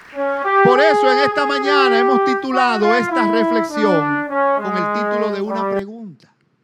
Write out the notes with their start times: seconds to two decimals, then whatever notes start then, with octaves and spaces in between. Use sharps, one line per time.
0.15 C#4
0.44 G4
0.74 G#4
1.33 G#4
1.63 G4
2.51 F#4
2.81 F4
3.10 E4
3.70 D4
4.29 C#4
4.58 G#3
5.47 G3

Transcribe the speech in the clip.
Por eso en esta mañana hemos titulado esta reflexión con el título de una pregunta.